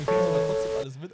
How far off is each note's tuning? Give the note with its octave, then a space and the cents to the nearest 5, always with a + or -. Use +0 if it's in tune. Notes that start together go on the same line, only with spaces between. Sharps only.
A4 +0 C#5 +0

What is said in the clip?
Ich kriege sogar trotzdem alles mit.